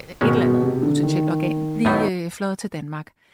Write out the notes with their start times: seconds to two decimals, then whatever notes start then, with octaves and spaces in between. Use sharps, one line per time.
0.21 G#2 B2 D#3 G#3 C#4
0.41 B2
0.62 C3
0.82 D3
1.03 D#3
1.85 A2 F#3 B3 D#4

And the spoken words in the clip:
et eller andet potentielt organ, blive øh, fløjet til Danmark.